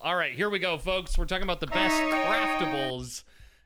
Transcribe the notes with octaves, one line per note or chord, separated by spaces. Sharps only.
D#4 C#5 E5 A#5
D#5 G5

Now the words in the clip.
All right, here we go, folks. We're talking about the best craftables.